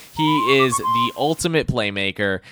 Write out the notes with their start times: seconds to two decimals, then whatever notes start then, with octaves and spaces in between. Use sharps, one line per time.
0.18 A#5
0.27 B5
0.38 C6
0.48 C#6
0.59 D6
0.72 C#6
0.83 C6